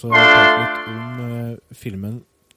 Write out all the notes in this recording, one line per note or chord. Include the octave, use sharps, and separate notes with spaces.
A3 D4 F4 C6